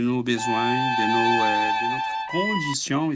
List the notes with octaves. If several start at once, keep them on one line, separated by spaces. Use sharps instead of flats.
G5 A5
B5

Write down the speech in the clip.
nos besoins, de, nos, euh, de notre condition